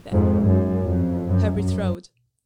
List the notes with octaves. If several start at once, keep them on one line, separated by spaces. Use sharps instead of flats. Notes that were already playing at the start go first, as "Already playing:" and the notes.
F2 G#2
F#2
F2
F#2
F#2